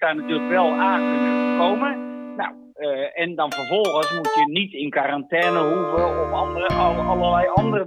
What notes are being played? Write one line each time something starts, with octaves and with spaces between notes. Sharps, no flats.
B3 D4
F5
D6
D5
A4
F4 A4 D5 D#6
D#2
A#1 D#2 A#2 D#5
C#3 C4